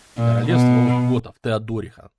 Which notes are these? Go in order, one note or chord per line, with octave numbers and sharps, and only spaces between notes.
A#2
B2